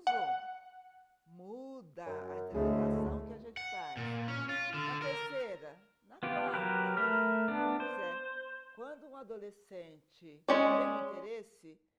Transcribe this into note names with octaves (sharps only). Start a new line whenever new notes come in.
F#5
F#2
D2 A2 G#3 A3 G#4
F#5
A#2
C#4
F4
D3
A#4
B3 F4 G4
F#3 G4 A#4 B4
A3 A#4 B5 F6
B3 D4
C5
G#3 C#4 D5